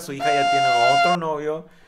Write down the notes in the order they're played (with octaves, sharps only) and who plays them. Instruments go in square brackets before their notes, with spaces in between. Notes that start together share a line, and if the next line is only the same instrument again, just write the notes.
[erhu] F5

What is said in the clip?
Su hija ya tiene otro novio.